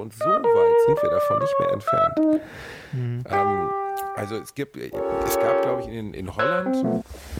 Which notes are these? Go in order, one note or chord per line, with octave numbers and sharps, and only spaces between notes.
D#5
A#4
D5
C#5
E5
D#4
G4
C#4 F4 G4 A4 A#4 C#5
C5 C#5 E6 F#6 G#6
C4
B2 F3 F#3 A3 B3